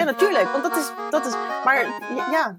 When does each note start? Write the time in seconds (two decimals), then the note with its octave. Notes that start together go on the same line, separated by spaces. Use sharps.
0.10 A#3
0.19 C#5
0.28 F#4
0.33 C#5
0.44 A#3 B4
0.62 F#4
0.71 A#4
0.80 A#3
0.97 A#3 G#4
1.14 A#3 F#4
1.32 F#4 G#4
1.49 C#4 D#5
1.62 G#3 D#5
1.75 F5
1.84 G#3 G#5 A#5
2.01 G#3 G#5
2.18 F4 F#5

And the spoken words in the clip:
ja natuurlijk. Want dat is, dat is, maar ja,